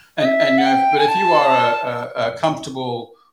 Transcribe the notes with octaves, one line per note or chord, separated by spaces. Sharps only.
D#5
E5
F#5
G5
G#5
A5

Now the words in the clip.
And and you know, but if you are a, a, a comfortable,